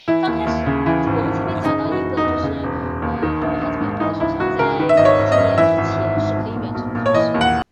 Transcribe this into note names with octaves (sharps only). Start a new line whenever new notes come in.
E3 E4
D#2
D#2
C#3
E3
G#1
G#1
F#2
C#3 D#4
E3
F#4
F#1
D#4
E2
C#3
E1
E1
D#2
D#3
A#1
A#1
G#2
E3 D#4
C#2 E4
C#2 F#4
C#3 A#4
D#3 B4
E5
G#1 D#5
C#5
G#1
D#5
F#2
E3 E5
G#1
G#1
G#2
B1
A#2
B1
A#2
C#5
E3 D#5
D#2
F#5